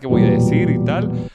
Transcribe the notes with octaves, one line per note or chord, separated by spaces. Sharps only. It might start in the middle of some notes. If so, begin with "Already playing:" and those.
B1 E2 A#2 F#3 G3